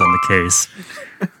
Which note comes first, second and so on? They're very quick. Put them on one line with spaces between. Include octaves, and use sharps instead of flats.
D6 C6 E6